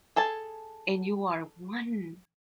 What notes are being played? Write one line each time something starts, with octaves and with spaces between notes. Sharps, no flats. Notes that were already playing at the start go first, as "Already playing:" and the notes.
G#4 A4 G#5 A5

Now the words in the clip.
and you are one